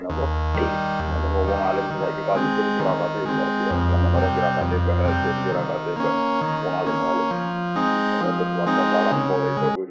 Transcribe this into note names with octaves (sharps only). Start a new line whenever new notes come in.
D#2
D#3 G3
D#2
D#3 G3
D#3
G#3 C4
D#3
G#3 C4
F2
C3 G3
F2
C3 G3
D#3
A#3 C#4
D#3
A#3 C#4
F3
G#3 C4 D#4
F3
G#3 C4 D#4
C#3
G#3